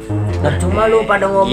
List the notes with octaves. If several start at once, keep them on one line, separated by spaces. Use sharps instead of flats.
G#2
F2
F#2
F#2
F2